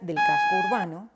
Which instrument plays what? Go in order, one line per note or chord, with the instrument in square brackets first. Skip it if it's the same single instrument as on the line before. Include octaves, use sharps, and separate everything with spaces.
[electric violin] G#5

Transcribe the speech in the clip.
del casco urbano,